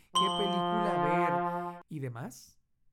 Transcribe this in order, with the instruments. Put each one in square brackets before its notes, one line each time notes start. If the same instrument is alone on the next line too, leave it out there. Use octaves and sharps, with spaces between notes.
[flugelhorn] F3 [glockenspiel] C6 G7